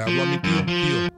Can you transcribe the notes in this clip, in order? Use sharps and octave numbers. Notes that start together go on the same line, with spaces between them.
F3
F#2
F3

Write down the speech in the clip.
hablo a mi tío, tío,